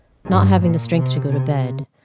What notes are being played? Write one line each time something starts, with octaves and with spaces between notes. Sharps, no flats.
G2
A#2
C3
C3